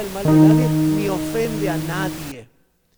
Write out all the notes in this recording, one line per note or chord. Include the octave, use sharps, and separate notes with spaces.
D#3 D#4